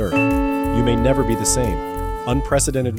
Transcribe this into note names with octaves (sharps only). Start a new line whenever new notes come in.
C#4 A4 E7